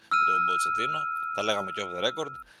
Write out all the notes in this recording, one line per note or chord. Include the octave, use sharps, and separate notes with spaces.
E6 F6 D#7